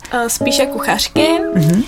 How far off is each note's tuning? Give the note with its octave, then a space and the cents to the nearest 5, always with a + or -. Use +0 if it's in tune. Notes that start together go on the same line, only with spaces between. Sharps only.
C#4 +20 D#5 +0
E4 +0 G#4 -15